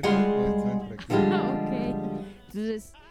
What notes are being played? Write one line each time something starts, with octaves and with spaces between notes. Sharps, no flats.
G3 G#3 F4 G#4 F#5
D3 F3 G3 G#3 F4